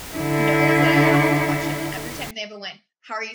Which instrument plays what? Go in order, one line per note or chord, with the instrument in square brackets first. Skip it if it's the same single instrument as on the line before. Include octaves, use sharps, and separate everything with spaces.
[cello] D3 E4